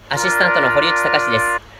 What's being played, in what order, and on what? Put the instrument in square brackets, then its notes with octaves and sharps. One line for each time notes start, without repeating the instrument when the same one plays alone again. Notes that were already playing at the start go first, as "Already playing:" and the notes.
[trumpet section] D4 F4 A#4 D5